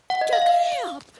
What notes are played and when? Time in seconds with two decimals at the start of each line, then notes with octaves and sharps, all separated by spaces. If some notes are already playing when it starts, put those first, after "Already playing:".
0.10 F#5
0.21 D#5
0.33 F5